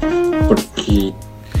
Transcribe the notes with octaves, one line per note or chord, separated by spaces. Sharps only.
D#4
F4
D#4